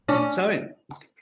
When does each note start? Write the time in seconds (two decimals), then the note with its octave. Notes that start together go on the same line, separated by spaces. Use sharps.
0.08 C#4 D4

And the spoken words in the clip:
¿Saben?